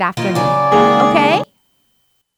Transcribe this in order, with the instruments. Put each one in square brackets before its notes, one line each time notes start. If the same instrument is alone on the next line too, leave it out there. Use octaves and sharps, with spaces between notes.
[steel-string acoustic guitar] D#3 A#3 F4
[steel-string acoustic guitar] C#3 F#3 [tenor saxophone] D5
[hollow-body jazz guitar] D#3 G#3 A#3 [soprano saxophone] G#4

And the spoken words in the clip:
after me. Okay?